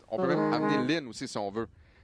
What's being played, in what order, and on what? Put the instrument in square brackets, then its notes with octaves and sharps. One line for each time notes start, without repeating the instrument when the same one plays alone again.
[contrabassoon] F#3
F3
[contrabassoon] D#3 [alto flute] G#3
[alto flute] A#3
G#3